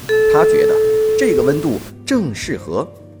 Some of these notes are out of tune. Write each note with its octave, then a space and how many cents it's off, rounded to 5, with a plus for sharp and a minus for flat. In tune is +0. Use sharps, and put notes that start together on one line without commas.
A4 -20